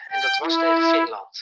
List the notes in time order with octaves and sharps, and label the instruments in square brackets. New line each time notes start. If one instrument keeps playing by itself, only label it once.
[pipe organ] G5
E4